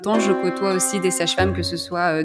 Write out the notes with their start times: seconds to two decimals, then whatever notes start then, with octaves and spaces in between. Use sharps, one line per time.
0.14 C4 E4 F#4 D5
0.71 D6
1.37 F#2 C#5